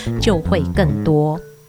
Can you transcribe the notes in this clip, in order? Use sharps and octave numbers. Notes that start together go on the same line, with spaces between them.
A#2
G#1
F2
D2
G#2